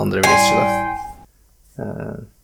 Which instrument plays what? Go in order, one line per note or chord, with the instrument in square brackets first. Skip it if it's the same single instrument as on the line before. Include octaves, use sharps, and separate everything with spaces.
[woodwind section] A2 G3 G5 [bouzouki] G#5 [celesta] C6 C7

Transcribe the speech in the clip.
andre vil ikke det. Uh,